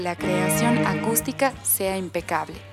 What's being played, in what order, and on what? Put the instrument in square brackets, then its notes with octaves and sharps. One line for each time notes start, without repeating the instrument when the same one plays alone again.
[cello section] D#3 G#3 D#4 A#4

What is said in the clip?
la creación acústica sea impecable.